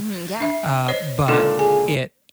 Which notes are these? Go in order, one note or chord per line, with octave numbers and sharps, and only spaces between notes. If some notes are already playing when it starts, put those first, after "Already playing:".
D4 E5
C5 C#5 D#5
C#2 A#2 D3 D#4 A4
G#4 G#5